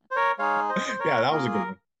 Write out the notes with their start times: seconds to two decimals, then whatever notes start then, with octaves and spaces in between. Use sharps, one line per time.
0.11 C5
0.16 A#4 C#5
0.39 G#3 D#4 G#4 C#5 F5
0.69 C5 D#5
0.88 C5
0.99 A#4 C#5
1.30 A#3 F4 G#4 A#4
1.53 A#4